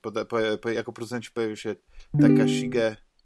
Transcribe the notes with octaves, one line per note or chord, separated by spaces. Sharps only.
D3
D4
B3
G4